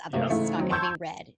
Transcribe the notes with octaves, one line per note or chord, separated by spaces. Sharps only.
C3 A3 A#3
G#2 C#3 E3 A3
D#3 F#3 C4 D#4
A5 C6 C#6 E6 G6 G#6